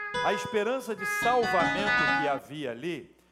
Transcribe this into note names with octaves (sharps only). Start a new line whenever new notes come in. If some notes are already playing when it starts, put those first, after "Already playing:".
Already playing: G#4
B4
G#4
D#4
B3 F#4
C#4
D#4
C#4
B3 D#4
D#4
C#4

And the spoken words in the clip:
A esperança de salvamento que havia ali